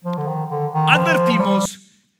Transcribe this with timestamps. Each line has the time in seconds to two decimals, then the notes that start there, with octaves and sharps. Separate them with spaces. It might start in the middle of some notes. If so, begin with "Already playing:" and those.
0.04 F3
0.18 D3
0.27 D#3
0.50 D3
0.73 D#3
0.91 D#3
0.95 F3
1.31 F3
1.40 G3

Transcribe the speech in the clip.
advertimos,